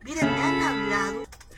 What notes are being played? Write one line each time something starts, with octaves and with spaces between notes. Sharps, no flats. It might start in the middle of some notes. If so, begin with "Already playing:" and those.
C#3 A4 B5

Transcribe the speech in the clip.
Miren, me han hablado.